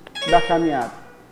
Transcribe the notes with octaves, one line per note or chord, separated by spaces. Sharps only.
G#5
C#5
A#4